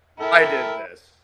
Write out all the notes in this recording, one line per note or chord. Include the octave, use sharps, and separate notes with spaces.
E4 A4 A#4 G5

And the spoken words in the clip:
I did this.